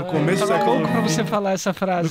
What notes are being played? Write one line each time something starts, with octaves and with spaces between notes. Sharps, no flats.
D#3 E3 G3 B3 D4
G4 D#5
D5 E5 G#5
F2 A3 D#5
E2 B2 F3 B4 D#5 A#5
D#3 G#3 A#4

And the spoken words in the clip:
No é, começo eu do tava século louco pra você falar essa frase.